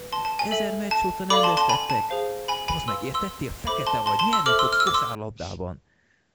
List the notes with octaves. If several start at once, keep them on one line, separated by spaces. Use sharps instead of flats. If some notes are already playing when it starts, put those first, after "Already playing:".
Already playing: B4
A5 C6
A5
G#5
A4 E5
A5
A4 D5 F5 B5 D6
A5 C6
A5 C6
G#5 B5
A5
G#4 C5 F5
G#5 B5
G#5 B5
B4 F5 C6 E6
C6 E6
A4 C5 E5 B5 D6
A5 C6
A5 C6
A5 C6
C6 E6
A4 C5 E5 D6 F6
C6 E6
F6
E6
D6
C6 E6